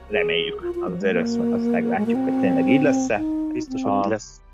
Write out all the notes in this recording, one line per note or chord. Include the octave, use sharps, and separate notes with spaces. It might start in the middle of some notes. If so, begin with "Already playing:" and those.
G#4
F4
F4
F3
G#3
A#3
G#3
A#3
C4
D#4
C4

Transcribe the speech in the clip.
Reméljük, azért azt, azt meglátjuk, hogy tényleg így lesz-e. Biztos, hogy A- így lesz.